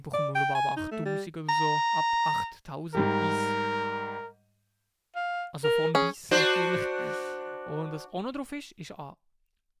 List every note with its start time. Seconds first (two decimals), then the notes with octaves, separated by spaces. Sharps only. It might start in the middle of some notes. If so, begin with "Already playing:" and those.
0.14 D5
0.35 G5
0.55 G#5
0.76 D#4
0.91 A3
1.05 G3
1.49 A#5
2.95 G#2 G3 G4 A#4
5.16 F5
5.64 A#4
5.95 C#4 G#4
6.31 D4 F#4 C5